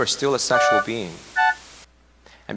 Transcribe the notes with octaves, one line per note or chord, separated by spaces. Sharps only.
D5 F#5
F#5 A5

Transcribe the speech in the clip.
are still a sexual being. And